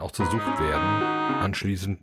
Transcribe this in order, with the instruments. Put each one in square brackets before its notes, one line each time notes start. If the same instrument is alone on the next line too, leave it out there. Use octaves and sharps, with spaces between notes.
[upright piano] G#2 [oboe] B4
[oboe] D#4
[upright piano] C#4
[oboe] E4
[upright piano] D#3 [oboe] D#4
[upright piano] F#4
C#3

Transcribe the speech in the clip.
auch zur Sucht werden. Anschließend